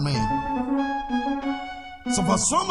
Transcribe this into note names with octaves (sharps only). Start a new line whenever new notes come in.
A3 A5
C#4
C#4
B3
C#4
G#5
B3 G#5
C#4
F#5
B3 F#5
B3
A3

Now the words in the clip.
me? So for some